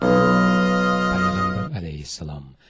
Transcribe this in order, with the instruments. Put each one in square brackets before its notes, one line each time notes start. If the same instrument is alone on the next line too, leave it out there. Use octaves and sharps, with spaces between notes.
[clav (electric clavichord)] B1 [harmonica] F4 D#5 F6